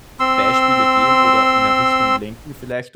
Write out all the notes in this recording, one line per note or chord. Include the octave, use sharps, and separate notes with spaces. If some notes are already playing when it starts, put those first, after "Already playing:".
C4 C6 E6